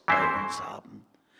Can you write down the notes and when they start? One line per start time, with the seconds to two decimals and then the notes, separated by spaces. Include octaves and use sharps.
0.08 E3 C4 E4 C5 G#5
0.22 C6
0.35 C#6